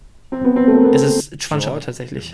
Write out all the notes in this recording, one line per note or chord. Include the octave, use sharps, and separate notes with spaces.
C4
B3
C4
A3
A#3
B3
C4